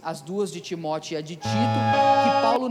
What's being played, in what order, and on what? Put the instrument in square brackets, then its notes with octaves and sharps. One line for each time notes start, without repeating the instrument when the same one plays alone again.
[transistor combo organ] A2 [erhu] G#5
[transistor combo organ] C#4 D#5